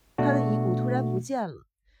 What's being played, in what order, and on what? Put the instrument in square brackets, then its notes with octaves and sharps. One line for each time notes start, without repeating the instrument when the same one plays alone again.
[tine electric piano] B2 A3 D4 F#4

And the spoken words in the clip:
他的遗骨突然不见了。